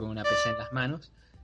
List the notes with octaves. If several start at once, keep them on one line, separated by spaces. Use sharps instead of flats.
D5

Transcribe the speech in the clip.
con una PC en las manos